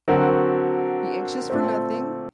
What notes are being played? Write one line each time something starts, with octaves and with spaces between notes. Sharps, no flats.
D3 F#3 C4 F#4 A#4
A#2 A3 C4